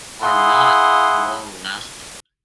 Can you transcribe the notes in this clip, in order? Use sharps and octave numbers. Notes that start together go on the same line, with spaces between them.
E4 G#4 F5 F#5 C6 D#6